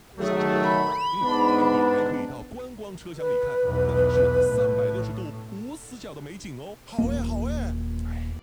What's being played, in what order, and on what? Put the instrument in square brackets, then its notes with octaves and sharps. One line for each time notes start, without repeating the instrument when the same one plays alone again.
[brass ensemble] D#3 F#3 A3 [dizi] G#4
[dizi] B5
[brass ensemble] G#2 B3 D4
[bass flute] B4
[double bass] B1 E2
A2
[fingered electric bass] D#1 A#3